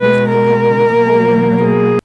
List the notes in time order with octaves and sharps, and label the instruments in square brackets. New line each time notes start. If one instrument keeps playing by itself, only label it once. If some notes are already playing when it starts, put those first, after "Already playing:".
Already playing: [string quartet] B2 G#3 B4
A#4
B2 F#3 A#3
G#4